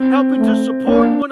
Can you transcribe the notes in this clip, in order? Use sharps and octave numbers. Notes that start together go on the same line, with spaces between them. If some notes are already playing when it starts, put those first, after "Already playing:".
Already playing: C4
A3
A#3 D4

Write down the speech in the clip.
helping to support one